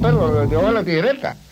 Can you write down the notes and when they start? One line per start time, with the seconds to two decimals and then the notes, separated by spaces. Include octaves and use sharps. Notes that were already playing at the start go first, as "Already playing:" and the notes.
0.01 A1 A2 D3 D#3
0.18 E1 A1 A3 B3
0.34 A2
0.47 G#1
0.61 C4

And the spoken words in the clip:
perro debajo de la tijereta.